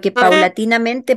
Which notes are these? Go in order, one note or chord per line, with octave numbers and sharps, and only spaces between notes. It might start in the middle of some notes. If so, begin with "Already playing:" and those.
B3
A3
D#4